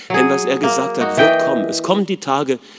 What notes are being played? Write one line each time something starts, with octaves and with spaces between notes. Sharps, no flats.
F#3 G#4
A#3
D#4 F#4
E3 D#5 G5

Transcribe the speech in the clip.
Denn was er gesagt hat, wird kommen. Es kommen die Tage,